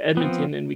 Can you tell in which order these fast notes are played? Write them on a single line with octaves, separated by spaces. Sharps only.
B3 C4 F3